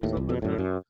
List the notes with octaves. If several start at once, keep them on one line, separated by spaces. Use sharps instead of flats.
D#2 A2
C2
F2 B2
F#2 A2
F#2